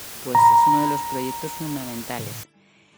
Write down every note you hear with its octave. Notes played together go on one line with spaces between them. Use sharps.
A#5 B5